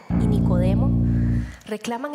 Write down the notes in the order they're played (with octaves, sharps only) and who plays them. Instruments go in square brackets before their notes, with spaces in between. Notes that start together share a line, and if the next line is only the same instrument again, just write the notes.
[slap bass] A#1 F2 C3